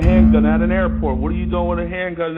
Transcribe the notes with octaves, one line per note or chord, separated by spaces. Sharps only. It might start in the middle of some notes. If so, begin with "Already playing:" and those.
A1 D2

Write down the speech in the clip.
handgun at an airport. What are you doing with a handgun